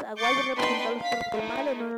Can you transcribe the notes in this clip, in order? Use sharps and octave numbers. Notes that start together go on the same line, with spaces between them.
C#6 D6 G6 A6 C7 C#7
B3 D4 D#4 B4 G5 C6
F5 B6
A3 D#4 E4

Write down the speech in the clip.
Aguayo representó a los perros del mal en una